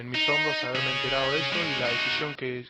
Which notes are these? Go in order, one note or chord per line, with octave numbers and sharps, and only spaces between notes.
D#4
C#4 G#4
G#3 C#4
D#4 F#4